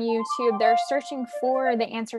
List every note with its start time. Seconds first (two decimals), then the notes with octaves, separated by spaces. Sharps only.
0.08 A5
0.18 C6
0.29 D6
0.40 C6
0.49 G5
0.60 F5
1.32 D5
1.43 C5
1.53 D5
1.64 F5